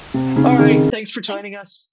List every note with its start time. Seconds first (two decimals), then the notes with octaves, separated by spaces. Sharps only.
0.14 C3 C4
0.36 C#3 D#4
0.59 D#3 G#4